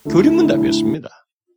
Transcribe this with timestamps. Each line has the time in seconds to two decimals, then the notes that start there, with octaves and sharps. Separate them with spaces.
0.05 D3 A3 E4
0.43 D3 A3 E4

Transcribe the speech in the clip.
교리문답이었습니다.